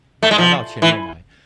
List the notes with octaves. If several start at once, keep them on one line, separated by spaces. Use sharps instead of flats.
A3
G#3
F3
E3